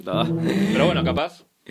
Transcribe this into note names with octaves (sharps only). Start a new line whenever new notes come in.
A#2 E3
A#2 E3
G2 G3
E3
F#2
F2 E3
E3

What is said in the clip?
no. Pero bueno, capaz.